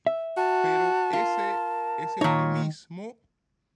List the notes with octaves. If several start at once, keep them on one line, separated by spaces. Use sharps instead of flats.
E5
F#4 A5
F4 A#4
A#2 D#3 D#4 C#5